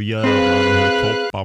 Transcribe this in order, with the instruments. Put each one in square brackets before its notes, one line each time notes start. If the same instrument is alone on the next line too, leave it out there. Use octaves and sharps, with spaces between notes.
[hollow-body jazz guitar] C4 [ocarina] G#4 [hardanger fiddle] B4 [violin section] F5 F#6